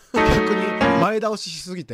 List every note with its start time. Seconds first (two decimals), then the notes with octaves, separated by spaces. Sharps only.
0.16 F#3 A3 D#4 A4
0.81 A2 F3 A#3 C#4